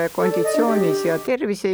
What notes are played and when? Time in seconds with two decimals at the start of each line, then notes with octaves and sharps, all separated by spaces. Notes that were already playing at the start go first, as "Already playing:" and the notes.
0.20 A4
0.32 D5
0.44 D#5
0.56 D4
0.68 G4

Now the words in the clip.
konditsioonis ja tervise